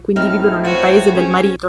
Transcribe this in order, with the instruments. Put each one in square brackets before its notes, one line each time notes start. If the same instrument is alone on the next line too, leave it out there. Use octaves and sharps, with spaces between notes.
[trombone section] A2 E3 [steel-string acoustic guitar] C4 D#4 [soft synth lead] F6
[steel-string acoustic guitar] B3 F4 [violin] F#4 C#5 [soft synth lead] C5
[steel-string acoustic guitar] C4 [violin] C#4 [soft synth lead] G#4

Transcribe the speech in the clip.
quindi vivono nel paese del marito,